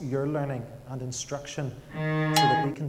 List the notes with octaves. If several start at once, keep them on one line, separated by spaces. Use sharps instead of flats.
D#3
G#4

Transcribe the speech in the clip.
your learning and instruction so that we can